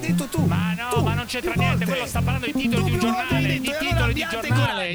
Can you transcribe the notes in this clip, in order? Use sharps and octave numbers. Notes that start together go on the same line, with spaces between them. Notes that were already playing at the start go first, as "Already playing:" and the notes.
F3
G1 G2 D3 F3
G1 G2 D3
F1 F2 C3 F3
F1 F2 C3
D4
C4
A#3
G1 G2 D3 G3
A#3
G1 G2 D3 C4
C2 A#2
A#2 D4